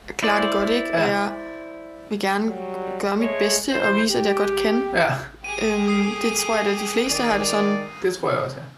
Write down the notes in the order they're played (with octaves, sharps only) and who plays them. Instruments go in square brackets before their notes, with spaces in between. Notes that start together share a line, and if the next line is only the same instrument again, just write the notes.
[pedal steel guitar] E4 C5 D5
[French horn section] F#3 G3
G#3 A3 C#5
E3 G#3 C5
G4
[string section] G4 G#4 [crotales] D#7
[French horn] A4 [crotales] D#6 C7
[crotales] D#7
[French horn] D#3 [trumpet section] D5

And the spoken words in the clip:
klare det godt, ikke? Ja. Og jeg vil gerne gøre mit bedste og vise, at jeg godt kan. ja, Øhm, det tror jeg, at de fleste har det sådan. det tror jeg også,